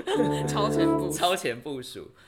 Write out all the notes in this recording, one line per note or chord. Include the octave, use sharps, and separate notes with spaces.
D2 D3 D4
E4